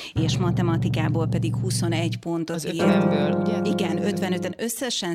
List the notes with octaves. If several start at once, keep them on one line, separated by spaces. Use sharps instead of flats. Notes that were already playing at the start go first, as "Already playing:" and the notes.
A#2 C#3 F#3 B3
G#2 F3 G3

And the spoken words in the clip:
és matematikából pedig 21 pontot Az 50-ből, ugye? Igen, 55-en összesen